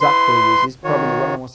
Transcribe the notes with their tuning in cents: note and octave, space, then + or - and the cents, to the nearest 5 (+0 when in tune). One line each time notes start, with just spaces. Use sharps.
E4 +0 B4 +25 C6 +0
D#3 +0 F#4 -45 C#5 +0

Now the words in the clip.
Zach Coelius. He's probably one of the most